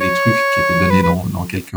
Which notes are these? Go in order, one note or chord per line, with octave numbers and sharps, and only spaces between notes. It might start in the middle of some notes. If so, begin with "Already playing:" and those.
Already playing: C#5
B4
B4